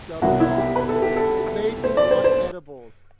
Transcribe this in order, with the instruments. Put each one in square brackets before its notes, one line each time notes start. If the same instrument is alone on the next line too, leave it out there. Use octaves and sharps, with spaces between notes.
[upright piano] C2 B2 F#3 B3 F#4
E4
G4
B4
A4
G4
A4
C5
D5
C5
C5